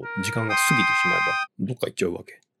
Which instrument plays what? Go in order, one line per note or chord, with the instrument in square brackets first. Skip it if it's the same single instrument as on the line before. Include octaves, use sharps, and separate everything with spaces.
[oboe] A#4
[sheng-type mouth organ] G5 D#6 [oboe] C6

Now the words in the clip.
時間が過ぎてしまえば、どっか行っちゃうわけ